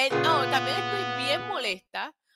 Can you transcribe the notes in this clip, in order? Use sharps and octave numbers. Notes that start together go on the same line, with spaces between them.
A#2 C#3 B3 F4 G#4 B4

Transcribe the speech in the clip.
oh, también estoy bien molesta